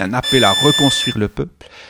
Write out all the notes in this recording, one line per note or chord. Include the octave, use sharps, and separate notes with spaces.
A6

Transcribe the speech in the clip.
un appel à reconstruire le peuple,